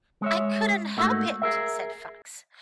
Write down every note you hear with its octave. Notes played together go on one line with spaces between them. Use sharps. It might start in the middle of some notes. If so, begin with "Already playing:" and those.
G#3 C#5 E5
G#2 A3 A#3 F#4
G#4 A#4 E5